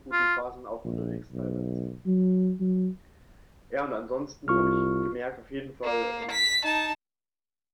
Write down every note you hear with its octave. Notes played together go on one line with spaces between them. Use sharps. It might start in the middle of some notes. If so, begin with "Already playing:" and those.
F4
A#1
B1
F#3
F#3
C2 F4 C#6 F6
A#3
B6
D#4 A5